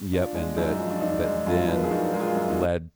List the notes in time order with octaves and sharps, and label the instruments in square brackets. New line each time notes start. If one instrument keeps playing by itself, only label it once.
[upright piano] D4 F4
G#3
F#2 D#4
F3
D4
D4 D#4
G#3
F#2 D4 F4
F3 B4
A#4
G#4
D4 D#4 F#4
G#3 A#4
F4 G#4
F#2
D#4 F#4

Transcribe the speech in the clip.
Yep, and that that then led